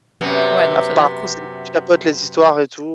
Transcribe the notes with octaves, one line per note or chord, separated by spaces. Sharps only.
F#2 C3 B3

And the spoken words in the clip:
Ouais, non, ça doit être cool. c'est qui chapeaute les histoires et tout.